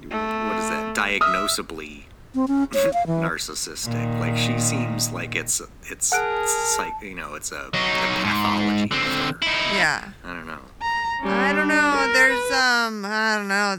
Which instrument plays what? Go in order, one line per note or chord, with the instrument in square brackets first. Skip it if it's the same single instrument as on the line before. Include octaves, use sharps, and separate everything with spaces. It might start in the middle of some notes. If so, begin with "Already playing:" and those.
[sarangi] A3
[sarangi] E5 [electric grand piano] D#6 F6
[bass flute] C4
C#4
C#5
F5
E3
[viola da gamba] A#2 D#3
[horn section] G#4 [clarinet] A#4 [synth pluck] F#5 F#6 D7 [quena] A5
[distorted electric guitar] F#3 D#4
G#2
D3 C4
D#4 E4
[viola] A#5
G3 C#4
D4
A#4
B4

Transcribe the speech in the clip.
what is that diagnosably narcissistic like she seems like it's it's psych you know it's a, a pathology with her Yeah. i don't know I don't know. There's um I don't know.